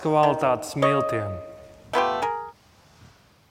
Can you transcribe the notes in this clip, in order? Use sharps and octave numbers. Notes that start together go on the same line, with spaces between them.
D#3
C#5 D#5
A3 B3 F4 G4
G#4 A#4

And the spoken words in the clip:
kvalitātes miltiem.